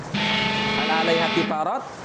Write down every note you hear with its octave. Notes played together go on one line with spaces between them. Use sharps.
G#3 A4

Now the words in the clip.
Hal alaiha kifarat